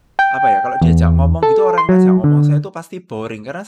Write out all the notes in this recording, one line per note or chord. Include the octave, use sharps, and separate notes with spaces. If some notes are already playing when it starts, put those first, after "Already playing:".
G5
E2
A4
C6
F#3
D3